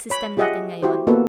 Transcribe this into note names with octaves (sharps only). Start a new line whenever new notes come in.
C#5 B5
F4 G4 G#4 D#5 E5 F#5
E4 F#4 G4 C5
A#3 B3 F#4 A4 B4